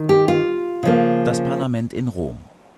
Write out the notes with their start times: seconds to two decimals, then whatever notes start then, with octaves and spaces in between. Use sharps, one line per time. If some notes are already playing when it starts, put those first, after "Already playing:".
Already playing: D#3
0.09 G4
0.28 F4
0.83 C#3 F3 A#3